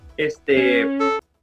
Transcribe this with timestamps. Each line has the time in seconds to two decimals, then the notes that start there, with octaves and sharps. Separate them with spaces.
0.57 C#4
1.00 A4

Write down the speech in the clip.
este,